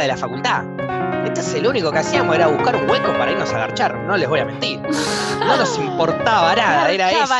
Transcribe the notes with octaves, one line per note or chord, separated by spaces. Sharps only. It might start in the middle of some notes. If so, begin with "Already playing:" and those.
Already playing: C#3 C5
F#3
C#3
F#3
C3 C#5
F#4
F#3 F4
D#4
C3 D#4
F#3
A#2
F3 G#3
D#4
A#2 F4
F3 G#3 F#4
C#3 A#4
C5
G#3
C#5
C#3 D#5
C#5
G#3 C5
C#5
A#2 C5
G#3
A#2
G#3
C5
C#3 C#5
G#3 D#5
C#3 C#5
A#4
G#3 G#4
F#4
C#3 G#4
F3 G#3
C#3
F3 G#3
D#5
A#2 C#5
D#5
G#3 C#5
D#5